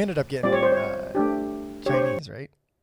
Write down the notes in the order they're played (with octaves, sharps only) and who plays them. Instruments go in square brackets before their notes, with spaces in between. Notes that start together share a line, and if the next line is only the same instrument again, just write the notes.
[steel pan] G3 C4 F4 D5
C#5
C5
C#5
A3 D4 G4
A3 D4 G4 C#5
C5
C#5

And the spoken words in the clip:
ended up getting uh, Chinese, right?